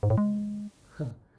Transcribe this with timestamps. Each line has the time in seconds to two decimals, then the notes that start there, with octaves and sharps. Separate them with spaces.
0.03 G#2
0.10 A2
0.18 G#3